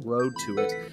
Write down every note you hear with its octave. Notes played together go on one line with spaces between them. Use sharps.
G6
B5 B6
A4 B4 F#5 E6
B6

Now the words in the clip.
road to it.